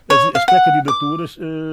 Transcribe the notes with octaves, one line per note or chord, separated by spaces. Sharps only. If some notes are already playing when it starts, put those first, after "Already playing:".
C#5
F5
F#5
D6